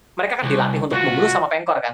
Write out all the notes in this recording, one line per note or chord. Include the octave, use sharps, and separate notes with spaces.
C2
C2 F4 F#4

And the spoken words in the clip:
mereka kan dilatih untuk membunuh sama pengkor kan.